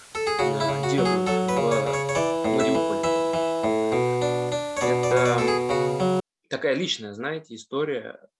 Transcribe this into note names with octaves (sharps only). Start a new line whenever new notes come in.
A4
G#4
C#3 F#4
E4
C#3
F#4
F#3
G#4
F#3 A4
B4
C#3
C#5
C#3
C#5
C#5
E3 D5
A2
E5
E3
E3 E5
E3
A2
B2
D4
D4
C#5
B2 D5
D5
B2
C#5
D5
B2 A4
G#4
C#3 F#4
F#3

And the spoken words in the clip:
делают в Мариуполе том же, это такая личная, знаете, история.